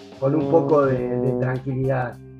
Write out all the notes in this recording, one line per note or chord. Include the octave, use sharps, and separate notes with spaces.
C#3
B2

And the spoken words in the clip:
un poco de tranquilidad.